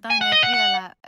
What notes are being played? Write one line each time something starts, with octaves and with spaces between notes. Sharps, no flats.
G#5
F#5
D#5
F#5
F#5